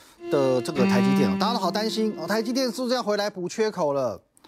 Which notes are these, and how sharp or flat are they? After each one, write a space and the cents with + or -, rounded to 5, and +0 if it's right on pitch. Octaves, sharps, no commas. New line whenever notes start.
F4 -25
G3 -10
F4 -15